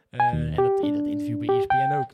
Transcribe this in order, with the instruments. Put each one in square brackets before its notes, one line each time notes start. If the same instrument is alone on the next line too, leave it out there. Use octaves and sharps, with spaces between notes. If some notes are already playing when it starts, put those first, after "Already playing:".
[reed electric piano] G#5
D#2
G4
D4
G4
G5